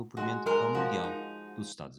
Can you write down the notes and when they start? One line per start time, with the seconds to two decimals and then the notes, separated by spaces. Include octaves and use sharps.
0.17 G#3 F#4
0.46 G#3 A#4
0.75 F3 F#4
1.03 D#4